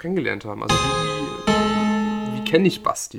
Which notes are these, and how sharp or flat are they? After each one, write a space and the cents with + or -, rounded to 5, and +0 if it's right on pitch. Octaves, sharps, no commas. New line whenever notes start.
G#4 +0 C5 +0 G#5 +0
G#3 +25 A4 +0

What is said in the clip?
kennengelernt haben. Also wie, wie kenne ich Basti